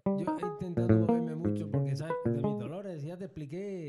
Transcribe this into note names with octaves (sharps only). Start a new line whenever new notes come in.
G3
D#4
G#4
A#2
A2
A#3
G#2
C#3
B4
A#2
G#3